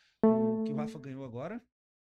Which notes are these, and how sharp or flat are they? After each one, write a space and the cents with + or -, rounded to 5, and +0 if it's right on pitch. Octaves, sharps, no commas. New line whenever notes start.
A3 +5